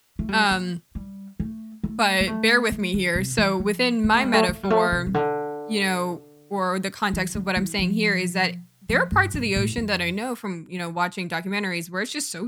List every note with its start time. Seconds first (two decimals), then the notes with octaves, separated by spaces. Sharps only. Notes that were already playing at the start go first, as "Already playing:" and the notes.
0.19 A3
0.29 G3
0.51 A#3
0.95 G3
1.40 A3
1.83 A3
2.20 A#3
2.27 A3
2.72 A3
2.94 D3
3.15 C3
3.38 E3
3.60 F3
4.04 A#3
4.14 A3
4.24 G3
4.34 A3
4.48 A#3
4.63 G3
4.70 A3
4.92 C3
5.07 C3
5.14 D3
7.13 E3
7.35 D3
7.56 E3
7.79 F3
8.89 F3
9.12 G2
9.34 G2
9.56 A2
9.77 F2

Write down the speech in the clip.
Um, but bear with me here. So within my metaphor, you know, or the context of what I'm saying here is that there are parts of the ocean that I know from, you know, watching documentaries where it's just so